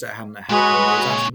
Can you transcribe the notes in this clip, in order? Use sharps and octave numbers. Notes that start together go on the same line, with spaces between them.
A#2 G#3 F#4 B4 C#5